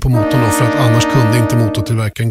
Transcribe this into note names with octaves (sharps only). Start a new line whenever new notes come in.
A#3 D4 D#4